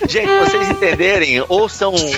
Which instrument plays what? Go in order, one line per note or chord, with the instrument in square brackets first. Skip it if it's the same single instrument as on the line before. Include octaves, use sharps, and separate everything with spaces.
[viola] G4